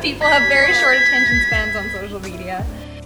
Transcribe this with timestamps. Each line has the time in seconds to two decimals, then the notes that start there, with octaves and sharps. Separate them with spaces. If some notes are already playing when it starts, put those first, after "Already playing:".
0.22 G#6 B6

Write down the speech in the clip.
people have very Whoa. short attention spans on social media.